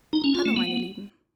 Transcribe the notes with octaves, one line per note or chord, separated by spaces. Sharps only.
D#4
C#4
F4
A3
B3